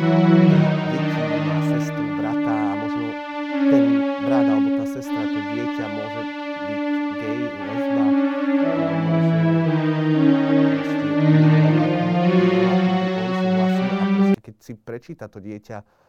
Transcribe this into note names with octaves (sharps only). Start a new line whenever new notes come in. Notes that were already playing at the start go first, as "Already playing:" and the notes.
Already playing: E3 F#3 E4 F#4
D#3 D#4
D4
D4
D4
D4
C#4
D4
D4
C#4
D4
E3 E4
D#3 D#4
C#4
D4
D#3 D#4
F3 F4
F#3 F#4
G3 G4